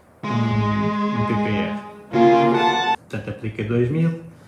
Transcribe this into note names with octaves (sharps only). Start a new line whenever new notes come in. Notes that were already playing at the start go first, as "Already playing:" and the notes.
G#3
C#3 A#3 F4 G#4
F#5 A5